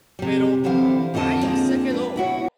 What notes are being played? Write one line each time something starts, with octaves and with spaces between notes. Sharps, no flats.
C3 G3
D3 E3 C4 E4 C5 F5
F2 D3 F4 D#5 A5
G#3 A#3 C4 D4 F4 G#4
D4 B4
B2 E4 F#4 C#5